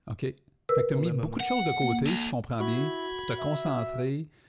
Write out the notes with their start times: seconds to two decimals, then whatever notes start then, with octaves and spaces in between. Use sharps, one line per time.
0.69 A#4 B4 E6
1.40 F#5
1.82 A#3
2.06 F#4 A4
2.60 E4 F#4 B5 G#6
3.39 E5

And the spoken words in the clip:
OK. Fait que tu as mis beaucoup de choses de côté, si je comprends bien, pour te concentrer